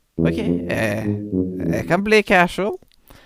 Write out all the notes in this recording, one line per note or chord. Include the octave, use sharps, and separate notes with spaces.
E2
F2
G#2
F#2
E2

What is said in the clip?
OK, jeg, jeg kan bli casual.